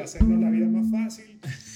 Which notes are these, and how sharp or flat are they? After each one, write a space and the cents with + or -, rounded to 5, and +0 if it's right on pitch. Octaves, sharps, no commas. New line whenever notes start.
A3 +15